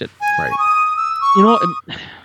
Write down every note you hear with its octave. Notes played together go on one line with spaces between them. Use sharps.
G#5
C#6
D#6
E6
C#6
D#6